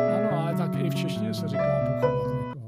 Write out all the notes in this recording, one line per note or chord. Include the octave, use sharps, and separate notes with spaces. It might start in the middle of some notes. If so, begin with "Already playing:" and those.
Already playing: B2 G#4 D5 E5
G#3
D3
F#3
C#3
F#3
A2
F#3
E5
C#2 D5
B2
C#2 B4
B2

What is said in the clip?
Ano, ale tak i v češtině se říká pochovat někoho.